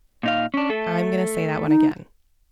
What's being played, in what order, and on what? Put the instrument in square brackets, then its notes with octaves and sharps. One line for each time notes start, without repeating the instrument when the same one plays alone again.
[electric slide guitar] A#2 D#4 F5
C#4 D4
A3 A4
[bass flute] D#4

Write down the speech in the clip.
I'm going to say that one again.